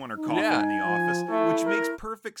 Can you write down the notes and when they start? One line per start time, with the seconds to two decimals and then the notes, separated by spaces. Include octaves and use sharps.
0.17 D#4
0.49 G#5
0.85 F3
1.29 A3 E4
1.67 A#4